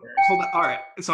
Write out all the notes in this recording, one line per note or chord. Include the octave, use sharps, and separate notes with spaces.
G5 C#7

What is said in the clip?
go. Hold on. All right. So